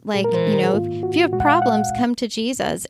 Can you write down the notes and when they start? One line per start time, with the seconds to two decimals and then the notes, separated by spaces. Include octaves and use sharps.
0.14 A#2 G#3 G#4
0.24 A#4
0.34 C5
0.54 A#4
0.64 G#4
0.74 G#2 D#3 A#3 F4
1.03 F#4
1.32 A#2 G#3 F#4
1.40 F#5
1.47 F5
1.62 F#5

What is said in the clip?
Like, you know, if, if you have problems, come to Jesus.